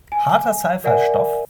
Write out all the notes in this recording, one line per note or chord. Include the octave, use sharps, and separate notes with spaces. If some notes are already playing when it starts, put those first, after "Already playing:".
G#5
A#4 D5 E5 F#5 G#5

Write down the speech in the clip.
harter Sci-Fi-Stoff